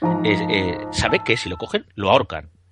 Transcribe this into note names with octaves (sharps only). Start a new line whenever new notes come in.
G#2 F3 A#5
A5 E6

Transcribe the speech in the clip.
eh, eh, sabe que si lo cogen, lo ahorcan.